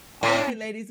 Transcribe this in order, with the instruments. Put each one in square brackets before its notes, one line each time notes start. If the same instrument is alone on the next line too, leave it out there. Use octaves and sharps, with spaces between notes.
[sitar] A2